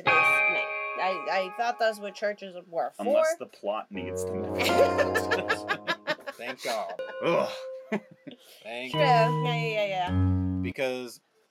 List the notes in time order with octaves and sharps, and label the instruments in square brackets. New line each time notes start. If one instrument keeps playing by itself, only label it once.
[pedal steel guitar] G#4 C#5 D#5 G5
[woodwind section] F#2
[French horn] G#2
[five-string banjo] F4
[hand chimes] C5
[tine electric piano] D#3 [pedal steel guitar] B5
[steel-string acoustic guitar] F#2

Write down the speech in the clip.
it is night. I, I thought that's what churches were for. Unless the plot needs them to be. Thank God. Ugh. Thank True. God. Yeah, yeah, yeah, yeah. Because